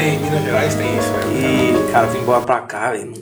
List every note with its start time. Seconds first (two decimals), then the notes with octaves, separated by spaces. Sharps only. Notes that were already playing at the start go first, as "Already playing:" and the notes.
Already playing: G#2 D#3 G3 A#3 D#5 G5
0.12 G#2
0.23 G5
0.33 G3
0.53 G#2 E5
0.68 D#5
0.74 A#3
0.84 B4
0.94 A#3 C#5
1.14 G#2 C#5
1.35 D#3
1.43 D#5
1.54 G3 D#5
1.74 G#3 C#5
1.95 A#2
2.04 C#5
2.15 G#3